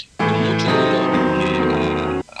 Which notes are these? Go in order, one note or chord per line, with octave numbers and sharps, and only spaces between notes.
A2 E3 A3
C3 F#3 C4 D#4 A4
E2 D#3 F#3 C4
E2 D#3 A3 C4 F#4
C#4 F#4